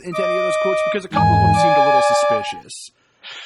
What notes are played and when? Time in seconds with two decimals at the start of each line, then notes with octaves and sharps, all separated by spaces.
0.13 D#5 D6
1.13 E2 G#2 D#3 G#5
1.55 D5 D6